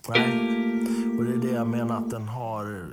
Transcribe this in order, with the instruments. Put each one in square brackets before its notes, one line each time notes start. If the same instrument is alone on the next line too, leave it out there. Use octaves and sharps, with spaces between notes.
[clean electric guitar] A3 A#3 C#4 F4 G4 A#4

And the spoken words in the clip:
nej. Och det är det jag menar att den har,